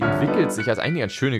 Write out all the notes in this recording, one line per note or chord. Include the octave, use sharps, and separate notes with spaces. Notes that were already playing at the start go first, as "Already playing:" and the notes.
C2 D3 F3 C#5 E5 F6
G3 B3 D4 D#4 F4 A4
F#6 C#7
B6 D7